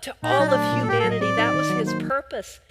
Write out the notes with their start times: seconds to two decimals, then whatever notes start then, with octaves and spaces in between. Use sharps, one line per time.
0.23 A#2 D#4
0.31 G4
0.39 F#3 D#4
0.47 D4
0.55 A3
0.72 A#2
0.83 A4
0.88 A2 G4
1.00 F#3 A4
1.10 D#5
1.21 C4 D5
1.38 D#4
1.54 D#3
1.70 F#3
1.86 A#3 C5